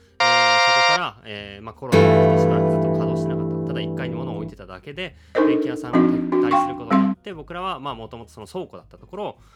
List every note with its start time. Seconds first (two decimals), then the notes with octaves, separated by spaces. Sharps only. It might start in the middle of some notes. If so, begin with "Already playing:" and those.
0.20 C5 F5 A#5 D6
1.92 G2 E3 G3 A3 F4
5.35 D4 D#4 A4 A#4 C5 D#5
5.93 F3 C4 D4 D#4 F#4 D#5
6.32 D4 F#4
6.51 F5 G5 C6 C#6
6.91 G3 C4 F5 C6